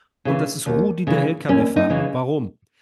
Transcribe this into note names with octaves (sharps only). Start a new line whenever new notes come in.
C#3 E3
D#2
C#3 E3
D#2 C#4
D#4
C#3 E3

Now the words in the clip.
Und das ist Rudi, der LKW-Fahrer. Warum?